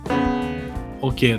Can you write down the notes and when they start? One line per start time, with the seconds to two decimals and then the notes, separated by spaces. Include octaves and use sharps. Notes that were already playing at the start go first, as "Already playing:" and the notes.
0.10 C#3 B3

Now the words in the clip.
O quê?